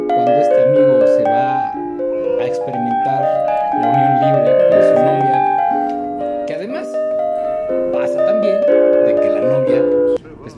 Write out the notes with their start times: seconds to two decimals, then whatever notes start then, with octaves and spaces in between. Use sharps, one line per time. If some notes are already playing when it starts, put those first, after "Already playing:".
Already playing: B3 D4 F4 G#4
0.10 F5
0.27 D5
0.51 C5
0.76 D4 G#4 C5
1.01 D5
1.25 G5
1.50 G#5
1.74 D4 F4 G#4
1.99 C5
2.24 B4
2.37 D5
2.49 F5
2.61 G#5
2.73 B3 D4 G4 G5
2.91 G5
3.07 F5
3.18 D5
3.23 D#5
3.35 F5
3.48 G#5
3.61 G#5
3.72 D4 G#4 G5
3.83 F5
3.94 G5
4.22 D#5
4.34 D5
4.47 C5
4.60 D5
4.72 B3 D4 G4 D#5
4.96 G5
5.21 G5
5.34 G#5
5.47 G5
5.58 F5
5.71 B3 D4 G#4
5.87 F5
6.04 F5
6.21 D5
6.70 B3 D4 G4 D#5
6.94 D#5
7.11 D#5
7.19 F5
7.45 D#5
7.68 C4 F4 G#4 C5
7.94 D5
8.18 D#5
8.43 D5
8.62 D5
8.68 D4 F4 G#4 C5
8.93 D5
9.17 D#5
9.42 C5
9.67 D4 F4 G#4 B4
9.92 B4